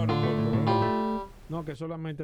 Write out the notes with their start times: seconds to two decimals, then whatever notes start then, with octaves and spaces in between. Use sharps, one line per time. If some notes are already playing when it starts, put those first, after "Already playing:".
Already playing: A2
0.09 D3 F4
0.23 A3
0.38 A2
0.53 A2
0.67 G3 F4
0.82 A3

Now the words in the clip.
aeropuertos, ¿verdad? No, que solamente